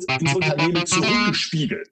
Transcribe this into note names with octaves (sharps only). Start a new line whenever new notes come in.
C3
C#3
D#3
E3
F3
F#3
A3
G#3